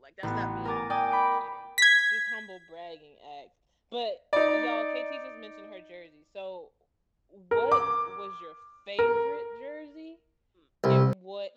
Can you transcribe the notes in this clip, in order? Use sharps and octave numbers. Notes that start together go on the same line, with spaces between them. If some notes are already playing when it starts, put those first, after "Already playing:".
A1 B3
A#4 G#5 A#5 D6 A6
D5 G5 G#5 D6 D#6
B5 D6 G6 D7
G#6 B6
D#4 D5
A#4
D6
A#4
C2